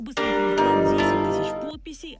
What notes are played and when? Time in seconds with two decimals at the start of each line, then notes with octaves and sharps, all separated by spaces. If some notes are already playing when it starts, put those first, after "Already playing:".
0.17 G3 A#3 D4
0.58 G1 A#3 D#4 D#5
0.98 E4 F4 A4